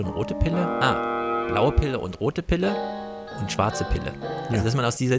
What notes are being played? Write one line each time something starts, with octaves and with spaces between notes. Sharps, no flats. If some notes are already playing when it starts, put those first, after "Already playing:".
G#3 D4 D#4
A#2 G3 B3 G4
D#3 G3 G#3 C#4 F#4
A1 G#4
F#4 G4 A4 C5 D5
C#2
D#2 C#3 E3 G4